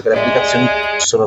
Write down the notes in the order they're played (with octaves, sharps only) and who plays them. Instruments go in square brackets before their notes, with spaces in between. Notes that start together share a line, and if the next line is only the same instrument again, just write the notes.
[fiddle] G#3 [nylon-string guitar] G4 D5 E5